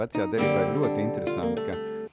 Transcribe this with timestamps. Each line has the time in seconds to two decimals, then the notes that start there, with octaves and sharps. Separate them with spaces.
0.15 D#4
0.38 D3 G3 A#3 C4
0.83 D4
1.27 F4
1.43 A#3
1.57 A3
1.72 A3